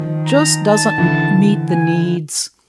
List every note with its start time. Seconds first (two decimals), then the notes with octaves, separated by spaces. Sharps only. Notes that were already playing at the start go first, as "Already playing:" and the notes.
Already playing: D#3 F3
0.26 A#5
0.62 A5
0.98 D3 E3
1.69 G#5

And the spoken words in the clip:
just doesn't meet the needs